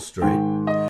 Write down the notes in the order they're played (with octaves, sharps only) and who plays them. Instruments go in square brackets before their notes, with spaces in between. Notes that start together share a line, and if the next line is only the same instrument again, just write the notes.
[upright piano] G#2 D#3 G#3 G5
D#5